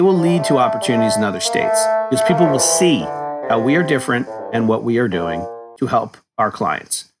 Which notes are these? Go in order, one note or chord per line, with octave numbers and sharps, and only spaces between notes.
G3
F3
G3
A3
G3
A3
A#3
A3
A3
A#3
A3
F3
E3
D3
C3
A2
G2
A2
A#2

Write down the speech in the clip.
will lead to opportunities in other states because people will see how we are different and what we are doing to help our clients.